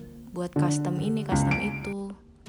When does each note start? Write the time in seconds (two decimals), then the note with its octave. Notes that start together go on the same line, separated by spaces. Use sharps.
0.56 D3
1.31 C#2
1.51 D7